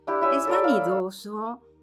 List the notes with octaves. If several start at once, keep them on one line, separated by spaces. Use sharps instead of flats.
D4 E4 G4
E4 C#5 E5 G#5
A4 D5 A#5
F5 B5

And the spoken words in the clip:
Es vanidoso,